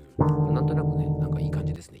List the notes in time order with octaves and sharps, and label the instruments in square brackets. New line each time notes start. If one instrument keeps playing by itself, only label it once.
[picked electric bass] E1 D3 D#3